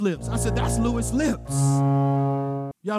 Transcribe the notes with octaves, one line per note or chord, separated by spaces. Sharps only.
A#1
C#3